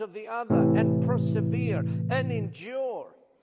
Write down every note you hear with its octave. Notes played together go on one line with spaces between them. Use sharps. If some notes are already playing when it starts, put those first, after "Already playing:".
A2 C3 E3